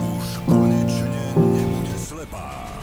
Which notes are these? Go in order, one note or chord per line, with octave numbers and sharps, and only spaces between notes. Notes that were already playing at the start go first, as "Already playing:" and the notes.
Already playing: A#2 F3
A#2 F3
A#2 F3 G4